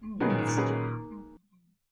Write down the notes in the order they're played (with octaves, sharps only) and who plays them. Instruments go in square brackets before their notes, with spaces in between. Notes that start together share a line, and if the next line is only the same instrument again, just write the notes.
[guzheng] B2 [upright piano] D#3 F#3 C#4 G#4 B4
[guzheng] A#2
G#2
A#2
[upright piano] D#3 F#3 C#4 G#4 B4